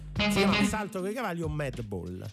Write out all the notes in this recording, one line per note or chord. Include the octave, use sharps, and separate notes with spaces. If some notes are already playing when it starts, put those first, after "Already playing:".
G#3
G3
G#3